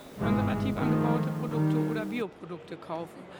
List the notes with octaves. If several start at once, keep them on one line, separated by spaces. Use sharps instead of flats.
G1 G#2 B2 E3 G#3
D#3 F3 G#3 A3
D#3 G3